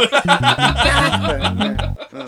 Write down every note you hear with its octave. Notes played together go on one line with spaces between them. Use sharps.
F3
B2
C#3
C#2
B1
D#3
G2
F#1
F#2
G#3
F#1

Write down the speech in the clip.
いったーね